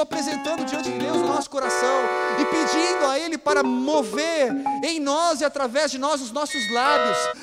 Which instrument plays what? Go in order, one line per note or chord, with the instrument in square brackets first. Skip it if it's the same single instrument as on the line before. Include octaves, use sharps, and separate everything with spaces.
[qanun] C#4
C#5
A5
C4
A5
B2
D4
F4
C#4
[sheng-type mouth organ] F#4 A4 B4 D5 F#5
[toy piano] G4
A#5
A4
G#4
C#4
G#5
[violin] A#6 C#7
[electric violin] B4 D#5 [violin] F5 [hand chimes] E6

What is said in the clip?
apresentando diante de Deus o nosso coração e pedindo a Ele para mover em nós e através de nós os nossos lábios,